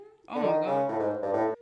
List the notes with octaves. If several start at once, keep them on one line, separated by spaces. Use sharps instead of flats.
D3
D#3
C#3
A2
G#2
G2
A2